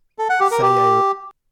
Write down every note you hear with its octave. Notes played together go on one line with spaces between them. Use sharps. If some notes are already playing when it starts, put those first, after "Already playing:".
A4
F#5
G4
A#4
G4